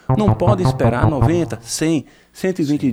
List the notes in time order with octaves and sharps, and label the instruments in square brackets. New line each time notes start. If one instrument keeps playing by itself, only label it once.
[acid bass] C3
A2
A#2
C3
A#2
A2
A#2